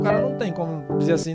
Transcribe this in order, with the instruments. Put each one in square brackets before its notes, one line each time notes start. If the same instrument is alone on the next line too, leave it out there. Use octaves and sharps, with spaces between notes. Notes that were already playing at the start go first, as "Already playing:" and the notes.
Already playing: [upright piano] D3 G3
D#5
D5
D3 G3